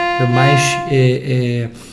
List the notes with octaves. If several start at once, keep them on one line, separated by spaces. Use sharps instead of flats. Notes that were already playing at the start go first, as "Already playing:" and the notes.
Already playing: F4
F4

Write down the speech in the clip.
é, mas é, é,